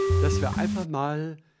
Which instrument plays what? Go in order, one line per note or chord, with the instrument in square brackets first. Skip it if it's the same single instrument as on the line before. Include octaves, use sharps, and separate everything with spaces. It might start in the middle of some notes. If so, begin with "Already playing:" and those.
Already playing: [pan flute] G4
[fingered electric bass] F2
G2
G#3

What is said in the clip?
dass wir einfach mal